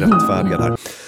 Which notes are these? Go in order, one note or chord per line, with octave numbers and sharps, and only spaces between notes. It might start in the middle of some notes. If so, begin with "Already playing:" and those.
Already playing: C#3 F#3 F#6
D#6
A#2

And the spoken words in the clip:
rättfärdigad här.